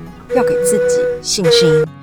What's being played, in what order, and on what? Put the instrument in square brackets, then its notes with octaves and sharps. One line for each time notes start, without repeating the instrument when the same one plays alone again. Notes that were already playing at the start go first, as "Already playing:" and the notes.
[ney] B4
B4
A#4